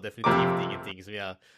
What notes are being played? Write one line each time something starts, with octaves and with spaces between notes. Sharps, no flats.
F2 C3 A#4 D6